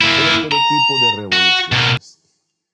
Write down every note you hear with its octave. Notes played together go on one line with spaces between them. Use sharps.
A#3 E4
A#5
F#4
B2 A#3